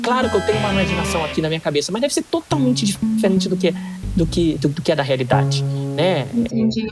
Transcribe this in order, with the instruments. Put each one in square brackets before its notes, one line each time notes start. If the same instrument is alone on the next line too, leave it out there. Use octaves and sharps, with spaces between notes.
[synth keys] F2 [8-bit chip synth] E5 G#5 G6
[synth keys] F#2 C3 [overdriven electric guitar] B4 G5
[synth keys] D#2 C#3 G#3 [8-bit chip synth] G3 [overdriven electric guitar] B3
[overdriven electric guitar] A3
C4 D5
[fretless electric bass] C#3
A3
F#3
G1
B1
[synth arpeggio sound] C#3